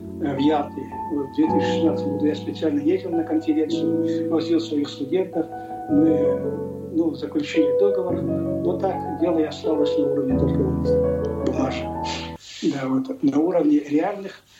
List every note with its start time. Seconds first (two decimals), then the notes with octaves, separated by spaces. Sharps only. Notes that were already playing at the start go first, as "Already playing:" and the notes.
Already playing: F#2 A3 E4
0.37 A5
0.92 A5
1.43 A5
1.47 G#2 F#3 B3 G#5
3.13 F#5
3.68 A2 E3 B3 D#4
5.33 F#5
5.52 F#5
5.70 F#5
5.89 F#2 C#3 G#3 B3 D#5
6.07 B4
6.20 B4
6.25 C#5
6.44 A4
7.54 B4
8.09 F#2 C#3 E3 C#5
8.28 D#5
8.46 C#5
8.64 A4
8.92 G#5
9.06 F#5
9.20 E5
9.64 A4
9.75 B4
10.30 E2 C#3 G#3
10.85 B4
11.04 C#5
11.22 A4
11.40 C#5
11.54 D#5
11.68 F#5
11.82 G#5
11.95 A5